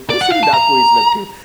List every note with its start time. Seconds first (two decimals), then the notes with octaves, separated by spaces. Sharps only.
0.10 D5
0.21 F#5
0.32 F5
0.43 A5
0.54 A#5